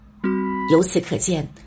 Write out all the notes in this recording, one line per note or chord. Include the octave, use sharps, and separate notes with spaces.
G3 C4 F#4 B5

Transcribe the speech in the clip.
由此可见，